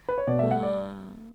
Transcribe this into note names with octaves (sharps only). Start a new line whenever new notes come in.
B4
C#5
B2 D5
A3 E5
F#5
D5